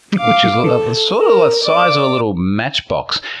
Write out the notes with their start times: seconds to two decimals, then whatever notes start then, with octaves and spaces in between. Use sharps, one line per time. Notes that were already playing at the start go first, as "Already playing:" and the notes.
0.18 F5 D6
0.62 A4
1.20 A#4
1.63 D5 D6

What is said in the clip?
which is sort of the size of a little matchbox,